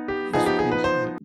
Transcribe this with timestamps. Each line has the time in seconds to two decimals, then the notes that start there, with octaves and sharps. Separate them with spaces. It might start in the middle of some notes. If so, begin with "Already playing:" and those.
Already playing: B3 D#4
0.08 G4
0.33 F3 B3 D#4 G#4
0.46 G4
0.59 G#4
0.72 B4
0.84 C5